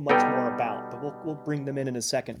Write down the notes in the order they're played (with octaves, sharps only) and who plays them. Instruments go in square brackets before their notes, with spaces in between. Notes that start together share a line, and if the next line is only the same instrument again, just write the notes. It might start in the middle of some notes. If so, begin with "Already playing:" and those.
[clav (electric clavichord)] B2 G3 D#4 [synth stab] B3 A4 G5